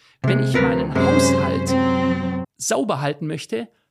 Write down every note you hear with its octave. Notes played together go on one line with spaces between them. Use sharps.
C3 G#3
D2 C3 C4 A#4 B4
F#2 C3 G#3 C#4 C5
F#3 C4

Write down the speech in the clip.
wenn ich meinen Haushalt sauber halten möchte,